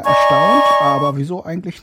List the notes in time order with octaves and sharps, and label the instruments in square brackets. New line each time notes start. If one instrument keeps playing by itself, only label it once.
[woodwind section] D5 D#5 G#5 A#5 C#6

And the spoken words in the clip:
erstaunt, aber wieso eigentlich